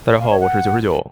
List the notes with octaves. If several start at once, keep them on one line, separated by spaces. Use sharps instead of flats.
F5
C#5
F#5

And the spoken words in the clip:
大家好，我是九十九。